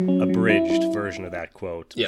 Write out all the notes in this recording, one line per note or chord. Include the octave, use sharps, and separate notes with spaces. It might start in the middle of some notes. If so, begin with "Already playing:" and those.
Already playing: F#3
C#4
F#3
E4
E4